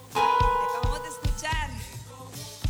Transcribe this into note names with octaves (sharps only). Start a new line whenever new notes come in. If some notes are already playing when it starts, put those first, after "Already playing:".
A#4 B4 G#5 C6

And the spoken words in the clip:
que acabamos de escuchar